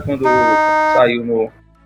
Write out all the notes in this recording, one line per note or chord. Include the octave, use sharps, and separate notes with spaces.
D#4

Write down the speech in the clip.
Quando saiu no.